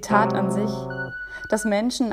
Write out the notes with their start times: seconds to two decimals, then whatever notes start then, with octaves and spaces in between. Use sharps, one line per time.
0.10 C3 F#3 G#3
0.90 F#6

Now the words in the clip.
Tat an sich, dass Menschen